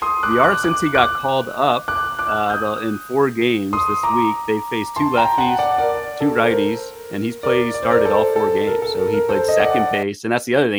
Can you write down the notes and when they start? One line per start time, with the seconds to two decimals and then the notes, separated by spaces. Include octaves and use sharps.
0.02 C6 D#6
0.23 D6 F#6
0.43 D6 F#6
0.64 D6 F#6
0.95 D6 F#6
1.88 D6 F#6
2.19 D6 F#6
2.49 D#6 G6
3.73 C6 D#6
4.03 A#5 D6
4.96 A5 C6
5.17 G5 A#5
5.38 F#5 A5
5.59 D5 F#5
5.78 A#4 D5
6.21 A4
6.42 C5
6.51 A#4
7.43 A#4 D5
7.74 D5
7.83 C5
7.90 A#4 D5
8.05 A4 C5
8.36 A4
8.67 A#4
8.82 A4
8.98 A#4
9.14 A#4
9.29 A4 C5
9.48 D#5
9.60 D5 F#5